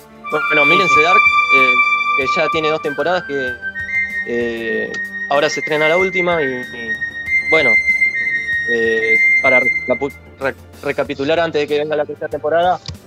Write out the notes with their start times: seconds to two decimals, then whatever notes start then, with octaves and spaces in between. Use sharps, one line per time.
0.24 D6
0.33 F6
0.42 D6
2.87 G6
2.98 F6
3.10 G6
3.75 A#6
3.89 C7
4.02 A#6
4.63 A#6
5.50 C7
5.63 A#6
5.76 C7
6.28 G6
6.38 A#6
7.26 C7
8.14 A#6
8.23 C7
8.32 A#6
9.01 C7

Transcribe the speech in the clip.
Bueno, mírense sí. Dark, eh, que ya tiene dos temporadas, que eh, ahora se estrena la última y, y, bueno, eh, para re- recapitular antes de que venga la tercera temporada,